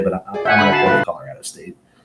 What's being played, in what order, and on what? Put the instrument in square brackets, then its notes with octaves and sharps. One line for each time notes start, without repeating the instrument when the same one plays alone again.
[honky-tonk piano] G#4 D5
[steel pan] E5 F#5 G#5 [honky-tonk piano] G6
[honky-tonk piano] D3 [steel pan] B5
[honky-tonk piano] F#4 F#5 C7 [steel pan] A5
[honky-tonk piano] G2 A#2 D3 [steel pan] B4